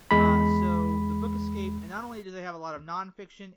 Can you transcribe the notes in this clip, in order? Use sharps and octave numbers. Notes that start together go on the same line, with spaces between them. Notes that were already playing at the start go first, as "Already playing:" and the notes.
E2 G#3 B5